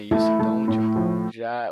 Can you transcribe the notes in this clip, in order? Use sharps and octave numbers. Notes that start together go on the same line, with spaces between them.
A3 E4
A3
A2
F3